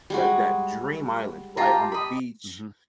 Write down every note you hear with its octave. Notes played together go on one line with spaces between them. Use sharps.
G3 G#3 F#4
F4 G4 A5 A#5
D#5 B5